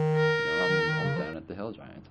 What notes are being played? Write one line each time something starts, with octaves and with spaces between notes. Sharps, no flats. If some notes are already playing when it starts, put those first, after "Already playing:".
Already playing: D#3
A#4
D#3
D#3
C#3
F3